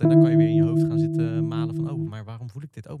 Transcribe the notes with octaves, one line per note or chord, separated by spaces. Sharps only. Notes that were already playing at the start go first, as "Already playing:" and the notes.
D#3 E4